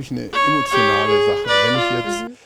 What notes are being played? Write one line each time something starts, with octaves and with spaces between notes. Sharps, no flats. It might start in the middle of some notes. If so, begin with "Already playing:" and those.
C#5
G4 C#5
G#4
B4 D5
F4